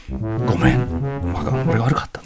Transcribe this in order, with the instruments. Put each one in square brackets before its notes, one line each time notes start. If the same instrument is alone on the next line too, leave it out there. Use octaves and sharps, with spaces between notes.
[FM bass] C2
A2
B2
E3
B2
E2
C#3
F2
D2
C3
E3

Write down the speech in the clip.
ごめん。俺が悪かった。